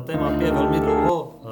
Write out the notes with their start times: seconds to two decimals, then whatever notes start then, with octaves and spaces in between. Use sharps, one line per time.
0.14 D2 D3 D#4 F4
0.42 A#4
0.50 G4 A4
0.83 A4
0.87 D3 G#4 A#4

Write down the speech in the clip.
té mapě velmi dlouho